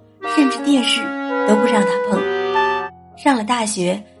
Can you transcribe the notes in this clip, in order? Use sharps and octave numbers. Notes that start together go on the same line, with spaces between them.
A#3 D#4 G4
C#4
B4
F#3 B3 G4
A5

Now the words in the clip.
甚至电视都不让他碰。上了大学，